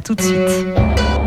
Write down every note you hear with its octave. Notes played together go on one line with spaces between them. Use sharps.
F#3
B4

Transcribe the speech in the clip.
tout de suite.